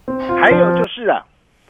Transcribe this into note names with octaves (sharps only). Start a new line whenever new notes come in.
C4
F4
F3